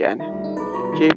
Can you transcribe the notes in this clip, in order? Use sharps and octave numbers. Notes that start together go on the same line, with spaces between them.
D#3 G3 F4 E5
D2
D3 D#4
B1 D#4 E4 G#4 B4
B2 G3 F4 B4 A#5 C#6
D#3 D#4 F4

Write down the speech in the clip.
yani. Ki